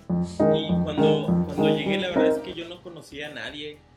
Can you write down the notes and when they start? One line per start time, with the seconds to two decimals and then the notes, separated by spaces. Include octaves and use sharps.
0.10 F2
0.40 D#3 G#3 D#4
0.69 F2
0.98 D#3 G#3 D#4
1.28 F2
1.58 D#3 G#3 D#4
1.86 G3
2.16 C4 D#4 A#4 D#5